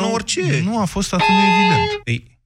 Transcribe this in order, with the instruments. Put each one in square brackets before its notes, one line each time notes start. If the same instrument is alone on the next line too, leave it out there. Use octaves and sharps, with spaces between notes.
[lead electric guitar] G#4 [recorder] A5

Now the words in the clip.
rău, orice. Nu a fost atât de evident. Ei,